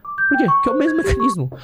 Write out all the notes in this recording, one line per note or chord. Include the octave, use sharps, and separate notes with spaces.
D6
G6
G5
C#6
C5
G#6
G4
C#6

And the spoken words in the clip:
Por quê? Porque é o mesmo mecanismo.